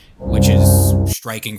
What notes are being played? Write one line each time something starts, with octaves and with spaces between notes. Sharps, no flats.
C2 F#2